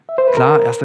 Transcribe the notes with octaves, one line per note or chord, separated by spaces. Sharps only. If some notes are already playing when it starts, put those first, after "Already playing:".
E5
C5
B4
A#4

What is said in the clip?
Klar, 1.